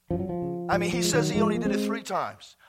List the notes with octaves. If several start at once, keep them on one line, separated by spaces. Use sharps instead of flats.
F#2 F3
F#3
F3
C#3
G#2 F3
F3
G#3
D#3 F#3
G#2 F3 G#3
A#3
G#3 C4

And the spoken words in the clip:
I mean, he says he only did it three times.